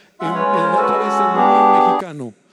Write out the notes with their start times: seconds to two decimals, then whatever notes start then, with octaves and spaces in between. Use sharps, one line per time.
0.20 G#3 C#4 F4 E5 F#5
0.35 B4 C#5
0.49 B4 C#5
0.63 A#4 C5
0.77 G#3 C#4 F#4 A4 B4
1.06 A4
1.34 B3 D4 G4 G#4